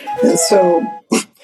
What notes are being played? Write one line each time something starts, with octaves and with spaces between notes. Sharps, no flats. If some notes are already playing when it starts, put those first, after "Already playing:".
G#5
B4
F5
E5
G#5